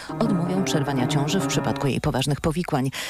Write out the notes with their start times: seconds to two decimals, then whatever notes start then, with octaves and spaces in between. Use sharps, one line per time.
0.09 D#3
0.26 C#3
0.35 D3
0.47 D3
0.57 C3
0.72 C#3
0.87 D3
0.98 D#3
1.09 D3
1.29 C3
1.40 C#3